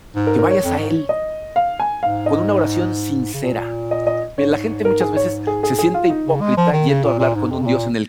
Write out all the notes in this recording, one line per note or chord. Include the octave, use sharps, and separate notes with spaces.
G#2
A#4
A#4
C#5
F2
G#2
D#5
F5
G#5
G#2 F5
D#5
C#3
A#2
D#5
D#5
G#2 C#5
A#4
G#4
C#5
G#4
G#4
G#4
F4
D#4
C#3
G#3
F3
D#3
C#3
A#2
A#2
G#2
F2
C#3
A#2